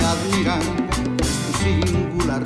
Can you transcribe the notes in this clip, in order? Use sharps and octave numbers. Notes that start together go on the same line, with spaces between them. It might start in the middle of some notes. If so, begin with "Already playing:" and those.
G#2
A5
F#4
D5
B4
F3
F2
C3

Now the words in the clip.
admiran. tu singular